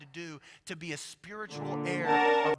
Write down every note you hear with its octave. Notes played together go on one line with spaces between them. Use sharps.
A#2 D3
C#4 D4 A#4 D5 F#5 A5